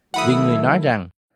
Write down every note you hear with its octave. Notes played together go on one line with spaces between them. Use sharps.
D#3 F#3 A3 E4 F#5 B5 D#6